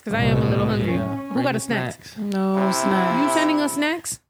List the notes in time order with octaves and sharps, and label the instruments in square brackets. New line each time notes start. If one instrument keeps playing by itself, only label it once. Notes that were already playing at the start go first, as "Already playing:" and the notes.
[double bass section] C2
C2
C#4
[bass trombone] C3 [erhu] E4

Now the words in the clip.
Because I am a little Uh, hungry. yeah. Who Bring got the a snacks? no snacks. You sending us snacks?